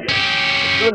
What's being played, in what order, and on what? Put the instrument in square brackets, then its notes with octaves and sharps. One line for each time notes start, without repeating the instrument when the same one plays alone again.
[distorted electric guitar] C#4 G4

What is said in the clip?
again. It's doing